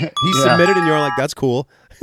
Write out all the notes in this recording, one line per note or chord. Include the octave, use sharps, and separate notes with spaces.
D6
E6
G#6
G#5
A#6
B5